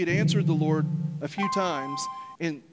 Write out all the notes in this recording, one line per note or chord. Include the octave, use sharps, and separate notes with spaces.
B2 D3 D#3 F3
G5 C6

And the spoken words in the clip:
had answered the Lord a few times, and